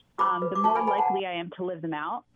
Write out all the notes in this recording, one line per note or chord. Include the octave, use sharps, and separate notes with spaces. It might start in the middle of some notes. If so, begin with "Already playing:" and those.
F#4 B5 D6
B4
D6
F#4 A5 C#6
G#5 B5
B4 G#5 B5
F#5 A5